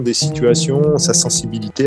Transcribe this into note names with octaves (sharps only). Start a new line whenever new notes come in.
D#3
E3
F3
F3